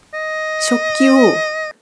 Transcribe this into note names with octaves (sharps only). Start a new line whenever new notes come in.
D#5